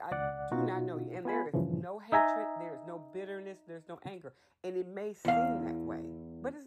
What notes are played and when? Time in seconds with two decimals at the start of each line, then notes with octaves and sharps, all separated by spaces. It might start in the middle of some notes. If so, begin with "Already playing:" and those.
0.11 C#2 D5 F#5
0.52 B2 D#4 F4 F#4
1.25 B3 F4 G#5 B5
1.54 G2 A#2 C#3 E3 F3
2.12 D#4 E5 G#5 A#5
5.25 E2 F5